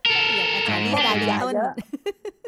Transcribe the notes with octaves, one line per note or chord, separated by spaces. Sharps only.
A4 A#4
G#2
D4 G4
G#2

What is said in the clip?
อย่างอาจารย์อ่านนิยดาเป็นต้นข้อมูลยาเยอะ